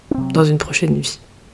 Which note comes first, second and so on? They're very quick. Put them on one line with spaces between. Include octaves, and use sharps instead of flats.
D4 C4 C3 F#3